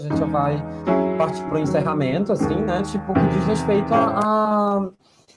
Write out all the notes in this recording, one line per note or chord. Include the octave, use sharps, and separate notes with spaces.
E2 C#3 G#3 D#4
F#3 C#4 E4 G#4
F#2 D#3 F#3
D#2 D#3 G#3
E2 C3 D#3
A2 G#3 C#4 E4 C5